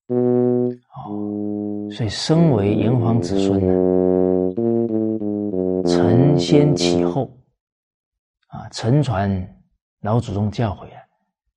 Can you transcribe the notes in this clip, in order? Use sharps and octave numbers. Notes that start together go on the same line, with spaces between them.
B2
G#2
F#2
E2
F2
G2
F#2
A#2
A2
G#2
F#2
F2
F2
F2